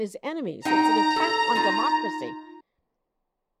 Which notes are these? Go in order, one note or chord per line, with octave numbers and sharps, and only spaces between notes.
D#4 G5 A#5
A4
D#4 F4